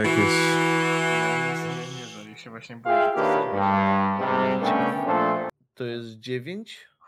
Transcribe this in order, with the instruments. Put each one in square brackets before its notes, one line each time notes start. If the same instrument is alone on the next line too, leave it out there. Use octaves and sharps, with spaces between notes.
[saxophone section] E3 F#4
[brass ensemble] F4 G#4 E5 F5 G5
D#3 A#3 D4 G4 B4 C#5
G2
G#2 C3 G3
A3 B3 C#4 D4 A#4 G5
A#2 F3 A3 D4 A4 C5